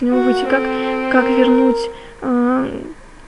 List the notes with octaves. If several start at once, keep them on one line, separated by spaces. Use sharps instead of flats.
A#3 F#4
C4 A4
A#4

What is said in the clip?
него выйти, как, как вернуть э,